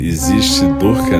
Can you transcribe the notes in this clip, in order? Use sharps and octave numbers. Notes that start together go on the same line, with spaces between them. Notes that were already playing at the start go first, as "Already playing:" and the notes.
Already playing: C#2 C3
C4
C#4
C4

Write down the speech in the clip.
existe durca,